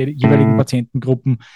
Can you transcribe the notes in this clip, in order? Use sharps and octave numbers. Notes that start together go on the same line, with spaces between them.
A2